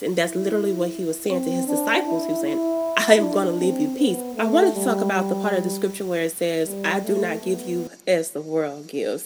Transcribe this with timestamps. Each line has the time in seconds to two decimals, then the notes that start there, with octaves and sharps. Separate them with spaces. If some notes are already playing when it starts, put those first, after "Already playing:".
0.14 E4
1.29 C4
1.67 D4
2.06 E4
2.44 E4
3.20 D4
3.59 C4
3.96 B3
4.35 A3
4.74 G3
6.64 G3
7.03 A3
7.41 B3